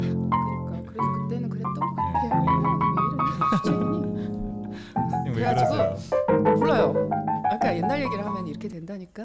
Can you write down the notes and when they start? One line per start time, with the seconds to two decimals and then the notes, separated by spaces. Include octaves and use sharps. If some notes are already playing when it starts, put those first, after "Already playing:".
Already playing: F1 F2 C3 F3 A3
0.32 A#5 C6
0.99 F#2 C#3 F#3 A3 B5 C#6
1.64 C6 D6
1.81 A#5 C6
1.98 A5 B5
2.14 G#5 A#5
2.31 E2 C#3 E3 G#3 C4 G5 A5
2.47 B5 C#6
2.64 B5 C#6
2.81 B5 C#6
2.97 C#6 D#6
3.19 C#6 D#6
3.41 C#6 D#6
3.64 A#1 G#2 F3 G#3
4.96 F2 C3 E3 A3 G5 A5
5.12 F#5 G#5
5.46 E5 F#5
5.57 F#5
5.62 D#5 F5
5.79 D5 E5
6.12 C5 D5
6.28 A1 G#2 D#3 A#4 C5
6.45 A4 B4
6.61 A#4
6.78 A4 B4
6.95 B4 C#5
7.11 F5 G5
7.27 G5 A5
7.44 F#5 G#5
7.61 A1 A2 F3 A3 C#4 F5 G5
7.83 F#5 G#5
8.05 B5 C#6
8.27 B5 C#6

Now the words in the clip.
그러니까 그래서 그때는 그랬던 것 예, 같아요. 예. 어머 나 왜 이러니? 왜 주책이니? 왜 그래가지고 그러세요? 아, 몰라요. 아, 그러니까 옛날 얘기를 하면 이렇게 된다니까.